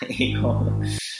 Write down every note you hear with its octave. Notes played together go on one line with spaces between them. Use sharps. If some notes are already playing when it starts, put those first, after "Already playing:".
G#1 D#3